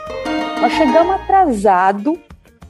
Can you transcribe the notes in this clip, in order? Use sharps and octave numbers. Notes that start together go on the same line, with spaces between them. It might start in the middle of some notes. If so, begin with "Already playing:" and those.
Already playing: D#5
C5
D#4 F5
D#4 D#5
D#4 F5
D#4 A#5
G#4 G#5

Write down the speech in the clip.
Nós chegamos atrasado